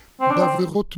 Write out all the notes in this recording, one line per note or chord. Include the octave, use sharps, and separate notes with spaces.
C4
D4
C4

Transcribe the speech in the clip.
בעבירות